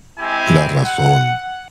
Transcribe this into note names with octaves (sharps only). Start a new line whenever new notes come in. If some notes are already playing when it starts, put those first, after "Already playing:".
G#3 C4 E4 G4 G#5
F#5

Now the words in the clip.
La razón,